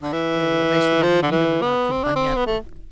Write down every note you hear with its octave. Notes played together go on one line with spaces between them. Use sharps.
D3
E3
F3
D3
E3
B3
C4
D4
C4
B3
A3